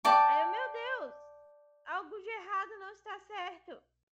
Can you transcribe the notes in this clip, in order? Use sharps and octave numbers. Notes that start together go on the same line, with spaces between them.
D5 G5 A5 D6